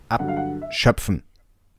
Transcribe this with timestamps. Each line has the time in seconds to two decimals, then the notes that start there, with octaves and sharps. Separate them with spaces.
0.19 G2 D3 F#3 F#5
0.28 F5
0.37 F#5
0.61 E5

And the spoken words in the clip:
abschöpfen.